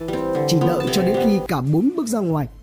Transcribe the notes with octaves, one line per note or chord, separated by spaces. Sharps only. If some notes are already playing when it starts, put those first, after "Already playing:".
Already playing: E3 A5
G3 C4
D3
F3 B3
A5
C3 G5
G3 B3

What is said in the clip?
Chỉ đợi cho đến khi cả bốn bước ra ngoài,